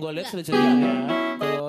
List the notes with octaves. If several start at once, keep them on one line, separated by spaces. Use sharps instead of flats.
B3 F4 G4 G#4
E3 F#3 G3
F#3 C#4 E4
G#4 D#5